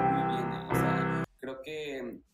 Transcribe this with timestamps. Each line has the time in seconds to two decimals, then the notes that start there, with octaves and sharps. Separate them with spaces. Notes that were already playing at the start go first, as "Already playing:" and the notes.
Already playing: C2 C3 E3 G5
0.70 C2 C3 E3